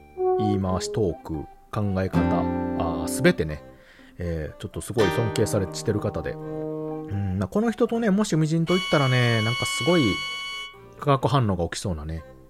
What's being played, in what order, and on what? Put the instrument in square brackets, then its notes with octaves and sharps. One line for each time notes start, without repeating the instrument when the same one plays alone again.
[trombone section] F#4
G#3
[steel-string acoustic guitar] F2 G3 C4 D4
[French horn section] D#3 [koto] D4 D#4 G4
[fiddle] C#6 F#6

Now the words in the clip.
言い回しトーク、考え方、すべてね、えー、ちょっとすごい尊敬されしてる方で。うんま、この人とね、もし無人島行ったらね、なんかすごい化学反応が起きそうなね、